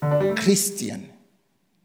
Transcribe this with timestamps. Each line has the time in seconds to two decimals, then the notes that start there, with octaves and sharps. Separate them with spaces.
0.02 D3
0.11 D4
0.20 G3
0.30 A3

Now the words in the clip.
Christian.